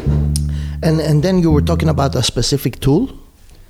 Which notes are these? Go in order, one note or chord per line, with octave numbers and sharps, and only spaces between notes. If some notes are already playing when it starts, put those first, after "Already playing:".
D2
E2